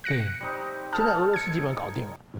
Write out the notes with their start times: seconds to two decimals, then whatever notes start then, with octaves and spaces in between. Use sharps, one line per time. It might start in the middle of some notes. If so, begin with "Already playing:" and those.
0.04 F#6 A#6 C#7
0.40 G3 C4 D#4
0.93 D#4 A4 A5 F6
1.33 G#6 C#7